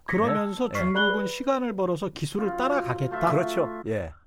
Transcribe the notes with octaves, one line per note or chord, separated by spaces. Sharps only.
G#6 A#6 B6 C#7
A5 E6
C#6 F6 B6 C7
G#4 D5 B5 F#6 F#7 G7
B4
F#2 F4
A3 F4 E5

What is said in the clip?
그러면서 예? 중국은 시간을 벌어서 기술을 따라가겠다. 예. 그렇죠. 예.